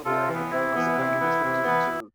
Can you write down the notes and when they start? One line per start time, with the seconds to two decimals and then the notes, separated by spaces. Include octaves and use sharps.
0.05 C3 F4 A4
0.28 E3 B3
0.51 C3 E4
0.74 E3 B3
0.97 C3
1.20 E3 B3
1.42 C3
1.64 E3 B3